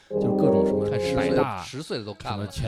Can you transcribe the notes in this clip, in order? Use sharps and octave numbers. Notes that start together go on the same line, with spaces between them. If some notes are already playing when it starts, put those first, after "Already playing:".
F2 D#3 G3 G#4 C5
A#4 C#5
G#4 C5
F2 C#3 F3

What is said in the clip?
就是各种什么百大十岁的都看了，